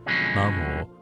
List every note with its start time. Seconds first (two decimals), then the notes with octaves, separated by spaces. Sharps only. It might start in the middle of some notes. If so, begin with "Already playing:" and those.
0.06 F2 B2 D3 F#3 G#3 C#4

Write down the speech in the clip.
南无